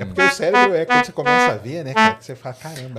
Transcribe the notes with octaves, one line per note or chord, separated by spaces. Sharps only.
C#4
B3
B3
B3
A3